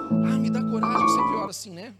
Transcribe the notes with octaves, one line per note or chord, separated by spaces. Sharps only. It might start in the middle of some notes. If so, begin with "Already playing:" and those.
Already playing: E6
A2 E3 A3
D6
D6
C#6
B5